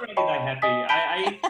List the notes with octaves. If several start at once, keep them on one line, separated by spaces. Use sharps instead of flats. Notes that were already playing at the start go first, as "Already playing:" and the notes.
C#5 D#5 G5 A5 B5 C#6
D#5 G#5 D#6 B6
A5 B5 G6 B6 D7 G7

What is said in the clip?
already die happy. I I,